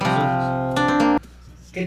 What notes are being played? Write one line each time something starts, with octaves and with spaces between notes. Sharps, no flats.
C3 F3 G3
D4
C4
A#3